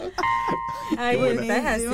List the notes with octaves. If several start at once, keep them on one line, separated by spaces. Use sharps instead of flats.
A#5 C6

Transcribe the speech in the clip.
Ahí está, así.